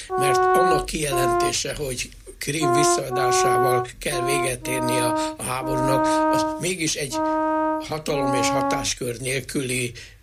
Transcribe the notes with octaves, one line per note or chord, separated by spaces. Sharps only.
F#4
F4
F4
F#4
F4
D#4
D#4
D#4
C#4